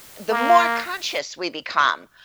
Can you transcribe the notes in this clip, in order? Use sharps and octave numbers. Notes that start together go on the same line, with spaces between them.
A#3